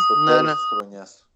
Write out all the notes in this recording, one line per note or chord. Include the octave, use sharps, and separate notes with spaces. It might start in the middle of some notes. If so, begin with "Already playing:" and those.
Already playing: D#6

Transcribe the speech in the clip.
Στο ναι, τέλος ναι. της χρονιάς.